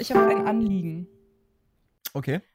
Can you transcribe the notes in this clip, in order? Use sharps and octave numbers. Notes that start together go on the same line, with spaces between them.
A3 G4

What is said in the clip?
ich hab ein Anliegen. Okay.